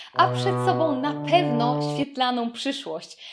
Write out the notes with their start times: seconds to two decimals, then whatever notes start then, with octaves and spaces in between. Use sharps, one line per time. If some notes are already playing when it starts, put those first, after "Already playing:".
0.17 B2
1.03 D3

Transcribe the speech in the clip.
a przed sobą na pewno świetlaną przyszłość.